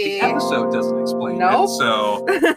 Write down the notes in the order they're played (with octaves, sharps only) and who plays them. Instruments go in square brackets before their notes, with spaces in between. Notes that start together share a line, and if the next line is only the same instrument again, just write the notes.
[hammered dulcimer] C3 F3 A#3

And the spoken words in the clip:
the episode doesn't explain Nope. it. So